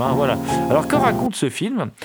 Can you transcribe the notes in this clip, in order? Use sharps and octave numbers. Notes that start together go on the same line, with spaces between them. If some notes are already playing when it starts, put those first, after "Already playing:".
D#2 C#3 F3 A#5
D#2 C#3 F3 G#5
C2 A#2 F3 G#3 G5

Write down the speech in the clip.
Hein, voilà. Alors que raconte ce film?